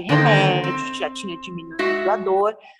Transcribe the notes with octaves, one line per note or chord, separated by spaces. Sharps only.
D3 D#3 A#3 D#4 C5
C4
G#3 F#4 E5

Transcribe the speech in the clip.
remédio, já tinha diminuído a dor,